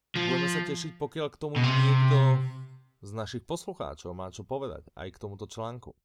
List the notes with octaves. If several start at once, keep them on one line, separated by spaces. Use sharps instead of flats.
F3
B2
C3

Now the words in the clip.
Budeme sa tešiť, pokiaľ k tomu niekto z našich poslucháčov má čo povedať aj k tomuto článku.